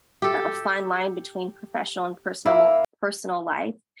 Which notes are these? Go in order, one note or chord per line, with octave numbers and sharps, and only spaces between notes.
G4 A4
A#3 E4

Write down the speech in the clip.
a fine line between professional and personal personal life,